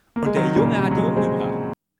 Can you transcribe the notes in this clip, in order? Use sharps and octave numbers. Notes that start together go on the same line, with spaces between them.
A#3
G#3
D#3 F#3
A#2 C#3
C3 D#3
F#3
F3 G#3
G#3 C4